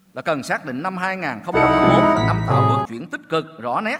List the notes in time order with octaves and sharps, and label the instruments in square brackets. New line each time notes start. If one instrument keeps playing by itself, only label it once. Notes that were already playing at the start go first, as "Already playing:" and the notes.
[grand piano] C2 A4 C#7 [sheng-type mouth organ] D#4 E4 F#5
[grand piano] C3 F3 G#3
A#5
[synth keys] A1 B6
[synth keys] A2 C3 F#3 [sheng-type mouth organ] G#4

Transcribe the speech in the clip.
Là cần xác định năm 2021 là năm tạo bước chuyển tích cực rõ nét